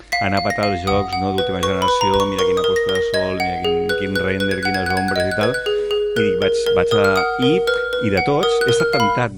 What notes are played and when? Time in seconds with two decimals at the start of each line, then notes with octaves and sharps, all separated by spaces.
0.12 F5 B6
0.37 F5
0.50 A#6
0.63 F5
0.87 F#5 D#6
1.13 F#5
1.38 B4
1.63 B4 C#6
1.82 B5
1.88 B4
2.01 A#5
2.14 B4
2.20 C#6
2.39 A#4 C#6
2.57 D#6
2.64 A#4
2.76 A#6
2.89 A#4
2.95 A#6
3.14 D#5 G#6
3.40 F#5
3.64 G#4
3.89 B4 F#6
4.16 B4 F#6
4.40 B4 F#6
4.51 G#6
4.63 F#5 F#6
4.74 G#6
4.86 F#5 F#6
4.97 G#6
5.08 F#6
5.16 D#5 G#6
5.31 F#6
5.41 B4 G#6
5.54 F#6
5.66 G#4
5.91 G#4
6.16 A#4 F#6
6.42 A#4
6.66 A#4
6.91 A#4 D#6
7.04 F6
7.16 F#5 D#6
7.42 A#4
7.67 B4 F6
7.93 B4
8.17 F#5
8.43 A#4 D#6
8.61 F#6
8.69 A#4
8.80 F6
8.93 F5
9.00 B5